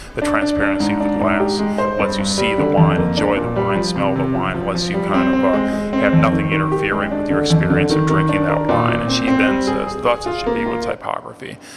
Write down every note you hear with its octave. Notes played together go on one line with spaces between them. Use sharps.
D4
D4
D4
G#2
D4
G#2
G4
G#3
C5
G2
G2
G3
D3
F2
A#3
D4
A#2
G3
F3
C3
C3
F3
F3
F3
G3
C4
C4
G#3
G#3
C4
F2
D#3
D#3
G4
G#3
D4
D3
F2
D3
D#3
D#3
D4
A#4
A#2
A#2
C4
C4
G3
G#4
G#4
G#4
F4
A#3
F4